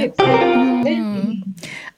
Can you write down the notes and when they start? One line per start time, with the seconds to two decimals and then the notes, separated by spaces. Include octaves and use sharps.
0.20 G4
0.27 C4
0.34 A#4
0.41 F4